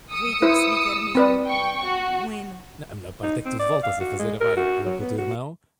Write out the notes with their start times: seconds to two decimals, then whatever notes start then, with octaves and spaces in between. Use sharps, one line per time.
0.12 D#6 E6 C#7
0.42 E4 B4 C5
1.15 C4 B4 D5
1.45 G5 C#6
1.85 F#4
3.23 D#4
3.45 C4
3.59 D5
3.83 F5
4.00 F#4
4.19 G#3
4.41 A#4
4.57 F#4
4.85 F#3
5.01 B3
5.18 F#4